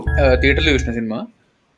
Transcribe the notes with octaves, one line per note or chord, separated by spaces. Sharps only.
A1 D2 B2 G#6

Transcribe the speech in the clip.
ah, థియేటర్‌లో చూసిన cinema.